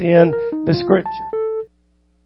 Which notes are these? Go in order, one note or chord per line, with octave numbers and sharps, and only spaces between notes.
A#4
A#4
D#4
F4
A5
A4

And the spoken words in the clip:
in the Scripture.